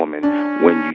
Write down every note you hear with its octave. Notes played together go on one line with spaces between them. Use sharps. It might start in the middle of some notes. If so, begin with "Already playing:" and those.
C#4 D4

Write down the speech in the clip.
them. And when you